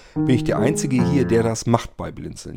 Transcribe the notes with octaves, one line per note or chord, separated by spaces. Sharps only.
D#3
G#3
F2